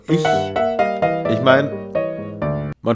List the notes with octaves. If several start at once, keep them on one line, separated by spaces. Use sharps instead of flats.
D#3
E5 F#5
G2
A#3 E5 F#5
G3 D#5 F5
E3 D#5 F5
G#2 D5 E5
A#3 C#5 D#5
G3
E3 C#5 D#5
G#2
D2 D5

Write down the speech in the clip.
ich, ich meine, man